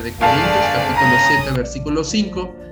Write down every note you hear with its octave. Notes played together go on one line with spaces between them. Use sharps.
G1 G#4 D5 F5 A5
C#4 A#5 D#6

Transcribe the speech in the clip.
de Corintios, capítulo 7, versículo 5,